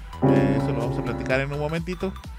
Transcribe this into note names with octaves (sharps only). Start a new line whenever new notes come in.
F2 C#3 G3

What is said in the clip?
Eh, eso lo vamos a platicar en un momentito.